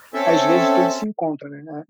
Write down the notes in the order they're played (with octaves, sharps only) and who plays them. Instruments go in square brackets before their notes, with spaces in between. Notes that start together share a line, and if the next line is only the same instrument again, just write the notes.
[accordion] C4 C#4 A4 E5